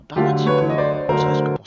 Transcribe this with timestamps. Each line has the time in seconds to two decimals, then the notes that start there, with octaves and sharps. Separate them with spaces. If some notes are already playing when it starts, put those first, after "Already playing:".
0.16 D3 F#3 A3 F4 G4
0.47 B4 C#5
0.70 D#5
0.78 C5 D5
1.09 D3 F#3 A3 A#4 C5